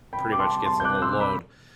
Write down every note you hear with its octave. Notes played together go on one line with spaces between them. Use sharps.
C2 C3 G3 C4 G5 B5
D6
A5 C6
A5 C6
G6
D6 F#6
F#6
C6 E6
B5 D6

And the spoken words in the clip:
pretty much gets the whole load,